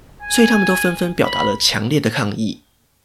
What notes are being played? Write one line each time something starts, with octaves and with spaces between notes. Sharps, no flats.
G#5
B5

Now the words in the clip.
所以他们都纷纷表达了强烈的抗议。